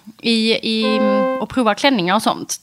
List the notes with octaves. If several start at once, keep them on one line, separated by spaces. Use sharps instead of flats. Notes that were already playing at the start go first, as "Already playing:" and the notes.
C4 C5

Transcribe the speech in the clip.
i, i och provar klänningar och sånt.